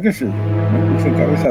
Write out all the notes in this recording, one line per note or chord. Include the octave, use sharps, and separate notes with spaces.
G#2 E3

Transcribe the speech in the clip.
qué sé yo. Me puse cabeza